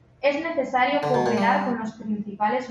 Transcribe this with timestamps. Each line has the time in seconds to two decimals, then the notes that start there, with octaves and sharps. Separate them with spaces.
1.03 D3
1.14 B2
1.26 A#2
1.37 G3